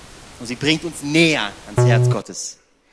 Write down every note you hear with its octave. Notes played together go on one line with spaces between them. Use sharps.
B2